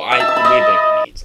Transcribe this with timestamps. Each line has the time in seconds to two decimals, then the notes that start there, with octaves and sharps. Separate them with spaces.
0.12 E5
0.20 A5
0.28 E6
0.36 B5
0.45 D#5